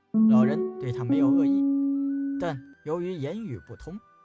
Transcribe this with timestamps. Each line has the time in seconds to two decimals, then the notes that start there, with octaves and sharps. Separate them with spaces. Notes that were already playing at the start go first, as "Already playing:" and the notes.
0.14 A3
0.43 F#4
1.09 C#4